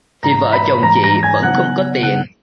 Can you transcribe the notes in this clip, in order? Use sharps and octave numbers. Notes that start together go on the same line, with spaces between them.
G#2 E3 G#3 A#5 A#6
B5 B6
G#2 E3 G#3 A#5 A#6
A#5 A#6
G#5 G#6
C#3 F#3 B3 D#4 F#5 F#6
C#3 F#3 B3 D#4 F#5 F#6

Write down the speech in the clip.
thì vợ chồng chị vẫn không có tiền